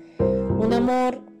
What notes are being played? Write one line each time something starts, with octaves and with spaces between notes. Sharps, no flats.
C2 A#4 C5
C2
G4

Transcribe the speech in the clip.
Un amor